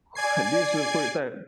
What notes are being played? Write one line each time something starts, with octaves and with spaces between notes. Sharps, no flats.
D5 G#5 G#6 C7